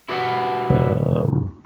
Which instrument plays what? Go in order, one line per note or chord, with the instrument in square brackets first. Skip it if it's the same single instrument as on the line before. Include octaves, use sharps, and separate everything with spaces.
[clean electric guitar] E4 F#4 G4 B4 D#5 F#5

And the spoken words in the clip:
Ehm,